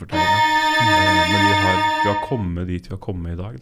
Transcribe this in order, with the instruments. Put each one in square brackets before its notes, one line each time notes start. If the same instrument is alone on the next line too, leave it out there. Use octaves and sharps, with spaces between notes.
[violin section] D#4 A6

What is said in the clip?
fortellinger. Mm. men vi har, vi har kommet dit vi har kommet i dag.